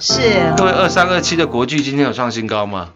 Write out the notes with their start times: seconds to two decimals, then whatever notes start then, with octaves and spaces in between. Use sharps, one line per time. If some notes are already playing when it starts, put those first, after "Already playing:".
0.09 F2 C3 F3 A3 A4
0.22 A#3 A#4
0.36 G4 G5
0.49 F4 F5
0.63 G4 G5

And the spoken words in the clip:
是，各位，二三二七的国巨今天有创新高吗？